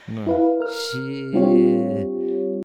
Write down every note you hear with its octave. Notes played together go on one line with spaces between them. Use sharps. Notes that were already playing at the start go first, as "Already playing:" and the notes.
E4 B4 F5
A#4 F6
G3 C4 D4 F4 G4 C#5